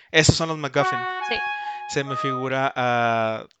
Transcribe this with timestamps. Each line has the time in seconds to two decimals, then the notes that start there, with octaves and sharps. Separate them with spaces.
0.80 F#4
1.21 G#5
1.65 G#5
2.08 D#5